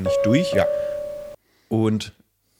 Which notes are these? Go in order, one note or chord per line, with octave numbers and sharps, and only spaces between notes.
C#5
D5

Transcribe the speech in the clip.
nicht durch. Ja. Und